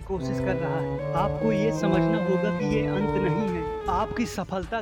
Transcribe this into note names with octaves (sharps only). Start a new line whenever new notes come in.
C3 B4
C#3
D3 C#5
D#3 C#5
E3 C5
F3
D3 B4
D3 A#4
A4
G#4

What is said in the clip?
कोशिश कर रहा है। आपको ये समझना होगा कि ये अंत नहीं है। आपकी सफलता